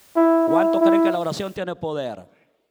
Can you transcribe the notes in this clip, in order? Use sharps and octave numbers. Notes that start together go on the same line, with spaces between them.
E4
E4
E4